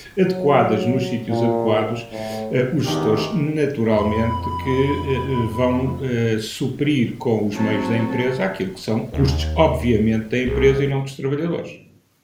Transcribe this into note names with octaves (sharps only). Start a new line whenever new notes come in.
F#3
A#2
A2
G#1 E2 D#3 D4 G4
F2 B5
F#3 C4 A4
D#2
C2 G#4